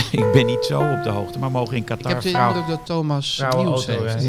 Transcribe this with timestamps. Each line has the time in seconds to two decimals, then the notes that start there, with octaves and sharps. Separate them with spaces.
0.18 A4 B4
0.80 F4
2.35 F#5 B5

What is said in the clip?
ik ben niet zo op de hoogte, maar mogen in Ik Qatar heb de indruk dat Thomas nieuws heeft.